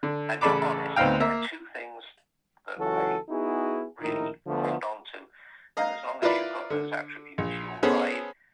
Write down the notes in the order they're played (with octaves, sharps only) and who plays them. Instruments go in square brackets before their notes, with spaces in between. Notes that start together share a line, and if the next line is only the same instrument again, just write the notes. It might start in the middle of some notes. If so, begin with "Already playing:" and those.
[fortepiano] D3
A1 C#3 A4 D5 B5 D6
D2 B3 C4 D#4 F5 G5
A#3 E5
[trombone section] C#2 E3 F#3 C#4 F#4 A4
B3 D#4 E4 F#4 G#4
A#1 A2 D#3 D#4 E4 A#4
D2 D3 F3 A3 B3
[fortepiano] D#5 F5 A#5
E4 F4 A#4 B4 D5 E5
D3
A#1
B3 C#4 G#4 A4 C5